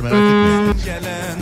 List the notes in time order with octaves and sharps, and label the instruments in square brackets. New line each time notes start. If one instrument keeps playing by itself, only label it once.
[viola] G#3